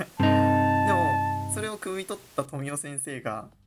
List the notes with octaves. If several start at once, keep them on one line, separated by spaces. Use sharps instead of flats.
G2 C3 D#4 A5